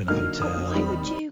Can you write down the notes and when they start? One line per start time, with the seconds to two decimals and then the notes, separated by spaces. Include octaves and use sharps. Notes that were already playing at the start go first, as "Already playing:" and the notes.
0.08 D3 F#3 A#3 D#4 F6
0.42 D#6
0.74 D#3 G3 C4 B5